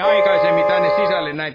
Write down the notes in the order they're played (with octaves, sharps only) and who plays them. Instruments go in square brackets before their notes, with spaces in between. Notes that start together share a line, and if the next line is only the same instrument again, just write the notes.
[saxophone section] G#4 C5 D5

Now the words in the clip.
aikaisemmin tänne sisälle näin